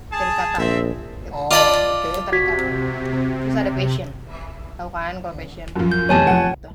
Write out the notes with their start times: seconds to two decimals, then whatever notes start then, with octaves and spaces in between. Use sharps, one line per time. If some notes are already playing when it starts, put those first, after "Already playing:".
0.12 G#4 A5
0.58 A#1 C4 E5
1.51 F4 D5 D#5 A5 B5
2.32 C3 F#4 G#6 B6
5.76 F#2 F3
5.92 G6
6.09 F1 E2 C#5 G#5 A5
6.27 F3 F#5